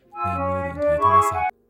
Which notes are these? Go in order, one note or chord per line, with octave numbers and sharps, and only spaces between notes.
F4 G#5 E6
C#4
D4
E4 G#4 C#6
F#5 G#5